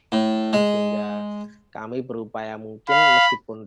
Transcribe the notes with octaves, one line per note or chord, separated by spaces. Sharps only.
A2
G#3
F5 B5